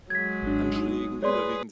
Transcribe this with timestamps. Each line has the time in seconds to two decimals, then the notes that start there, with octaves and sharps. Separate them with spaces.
0.10 F#3 G#3 G#6 B6
0.42 G#1 D4
0.76 D#4 D#6
1.22 G#3 G#4 B4 C#5 D5 C6